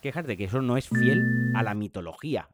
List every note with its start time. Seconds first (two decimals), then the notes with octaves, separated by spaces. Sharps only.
0.91 B2 A3 A6